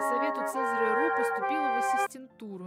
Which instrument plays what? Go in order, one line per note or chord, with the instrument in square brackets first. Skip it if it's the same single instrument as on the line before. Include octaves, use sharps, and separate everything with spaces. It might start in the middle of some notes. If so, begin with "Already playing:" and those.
Already playing: [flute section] C#4 G#4 D#5 A#5
A#4 C#5 G5 C6
G4 C5 G5